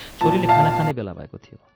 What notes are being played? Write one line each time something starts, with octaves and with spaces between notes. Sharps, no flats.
A#2 F3 A5
F5 A5